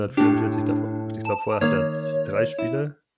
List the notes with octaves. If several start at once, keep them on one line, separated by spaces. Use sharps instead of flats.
A2 D4 G4
A5
D#3 A#3 C#5
E4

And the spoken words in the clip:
144 davor gemacht. Ich glaube, vorher hat er drei Spiele,